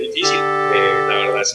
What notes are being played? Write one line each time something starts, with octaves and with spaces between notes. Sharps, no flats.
D3 G4 A4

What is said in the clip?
difícil. Eh, la verdad es